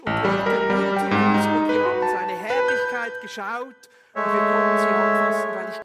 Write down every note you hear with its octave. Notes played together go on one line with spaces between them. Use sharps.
A1
G3
A#4
G3
G5
G#2
D#4
B4
F#4
A5
B4
G6
G#3 A3 C#5 E5